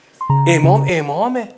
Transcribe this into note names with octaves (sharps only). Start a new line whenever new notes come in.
C6
C#3 A#5
C#3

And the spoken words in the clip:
امام امامه.